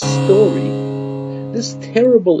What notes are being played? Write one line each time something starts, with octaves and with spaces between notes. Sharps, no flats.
G#2 C#3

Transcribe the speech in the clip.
story, this terrible